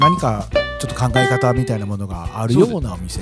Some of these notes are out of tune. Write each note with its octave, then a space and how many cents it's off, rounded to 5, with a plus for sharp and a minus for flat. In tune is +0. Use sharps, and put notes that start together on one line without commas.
C6 +45
D5 -10
G4 +0